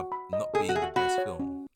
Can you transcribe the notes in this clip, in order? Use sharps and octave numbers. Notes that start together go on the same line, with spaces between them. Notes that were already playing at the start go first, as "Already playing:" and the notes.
Already playing: F#4
B5
D#5
G#4 A4
F#4
G#4 E5
F#4
F#4 B5
C#5
C#4